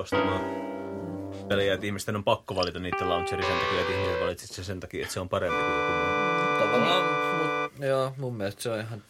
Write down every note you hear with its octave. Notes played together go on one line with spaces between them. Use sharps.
G2 C#4 E4 A#4 B4 B5 D#6
G4
B4 C#5
D3 B4 D6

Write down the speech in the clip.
ostamaan pelejä, että ihmisten on pakko valita niiden launcheri sen takia, että ihmiset valitsivat sen sen takia, että se on parempi kuin joku muu. Mm. Tavallaan, niin. mut, joo, mun mielestä se on ihan...